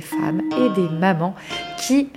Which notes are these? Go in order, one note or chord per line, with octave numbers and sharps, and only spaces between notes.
D#4
D#3
F4 C5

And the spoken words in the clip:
femmes et des mamans qui